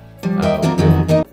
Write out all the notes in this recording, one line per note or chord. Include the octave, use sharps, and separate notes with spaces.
F3 G3
A#4 C5 D#5 E5 G5
A#3 C4 D4 F4 F#4 A#4
F2 D#3 F#3 F#4 G#4
E2 A#3 D#4 A#4 D#5